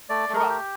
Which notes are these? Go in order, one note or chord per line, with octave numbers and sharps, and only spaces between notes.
A3 D5
A3
A#4
G4